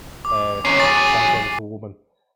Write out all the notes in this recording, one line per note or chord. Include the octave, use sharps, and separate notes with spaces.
D6
D#3 C#4 C7
F#3 G#4 A6